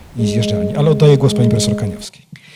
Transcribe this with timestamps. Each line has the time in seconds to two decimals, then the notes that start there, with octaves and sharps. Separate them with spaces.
0.19 G#3
0.73 G#3
1.27 G#3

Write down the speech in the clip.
i zjeżdżalni. Ale oddaję głos pani profesor Kaniowskiej.